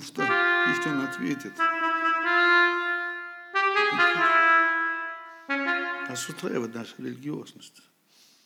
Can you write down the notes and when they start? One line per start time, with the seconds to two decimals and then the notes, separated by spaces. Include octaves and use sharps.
0.19 G4
0.30 F4
1.59 E4
1.82 E4
2.03 E4
2.25 F4
3.55 G4
3.76 G#4
3.99 F4
4.20 E4
5.49 C#4
5.67 F4